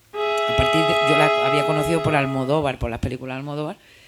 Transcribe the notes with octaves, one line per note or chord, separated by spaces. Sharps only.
G#4 E5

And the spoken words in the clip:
A partir de, yo la había conocido por Almodóvar, por las películas de Almodóvar,